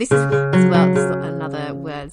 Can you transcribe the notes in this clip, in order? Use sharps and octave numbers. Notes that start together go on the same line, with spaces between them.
C#3
C#3
F#3
F#3
C#3